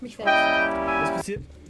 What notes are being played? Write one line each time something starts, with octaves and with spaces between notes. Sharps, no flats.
G3 A#3 C#4 E4 G4 D#5 G5
E5 G#5